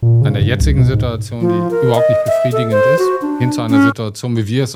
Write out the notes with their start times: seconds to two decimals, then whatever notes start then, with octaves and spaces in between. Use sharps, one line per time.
0.02 A#2
0.21 C#3
0.41 G2
0.60 C2
0.78 B2
0.93 G#2
1.41 F3
1.71 A#4
1.95 D#5
2.27 E5
2.52 A4
2.71 C5
2.99 F#4
3.22 D4
3.69 C#4